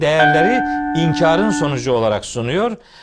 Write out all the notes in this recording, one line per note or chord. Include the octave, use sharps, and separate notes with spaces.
D4 F#5 G6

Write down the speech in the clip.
değerleri inkarın sonucu olarak sunuyor.